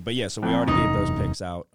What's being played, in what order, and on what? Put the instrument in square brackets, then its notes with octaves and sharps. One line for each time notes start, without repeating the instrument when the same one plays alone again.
[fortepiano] F2
[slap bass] E1 F#2 C3 [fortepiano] D#4